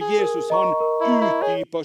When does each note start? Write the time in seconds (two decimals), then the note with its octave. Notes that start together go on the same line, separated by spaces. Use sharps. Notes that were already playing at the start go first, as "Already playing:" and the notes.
Already playing: G#4
0.19 A#4
0.50 D#5 A#5 C#6
0.80 A#4
1.01 E4
1.11 D#5 A#5 C#6
1.21 E4
1.42 G#4 C#5